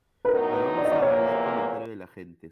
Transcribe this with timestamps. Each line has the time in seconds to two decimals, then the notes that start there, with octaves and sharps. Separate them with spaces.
0.25 B4
0.28 A2 F#3 B3 D#4 A#4
0.53 B4
0.78 D5
0.85 D#5
0.92 D5
1.02 E2 C3 F3 A#3 C#5